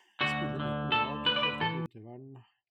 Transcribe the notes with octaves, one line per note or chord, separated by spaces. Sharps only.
D2 D3 F#4
D2 D3
D2 D3 A4
D2 D3 B4
D5
B4
A2 E3 A4